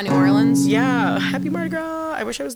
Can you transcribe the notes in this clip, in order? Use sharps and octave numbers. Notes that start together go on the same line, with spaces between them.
B1 C#3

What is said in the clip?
New Orleans. yeah, happy Mardi Gras. I wish I was